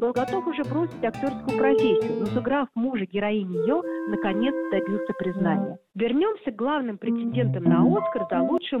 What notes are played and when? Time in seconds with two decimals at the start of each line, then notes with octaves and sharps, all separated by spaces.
0.16 F#4
0.28 B3
0.64 B2
0.91 E2
1.14 G4
1.27 D2
1.49 A4
1.78 A4
2.01 A#3
2.26 A2
3.53 A4 A#4
3.82 E4 C5
5.32 G3
7.05 A#3
7.32 C3
7.65 E3 F3 B3 E4 F4
7.95 E5 C6
8.31 C4 E5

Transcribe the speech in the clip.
был готов уже бросить актерскую профессию, но сыграв мужа героини Йо, наконец добился признания. Вернемся к главным претендентам на Оскар за лучшую